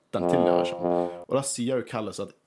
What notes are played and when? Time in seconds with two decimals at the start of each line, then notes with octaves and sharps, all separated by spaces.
0.19 F2
0.81 F2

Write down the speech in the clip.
Den tilhører ikke han. Og da sier jo Callis at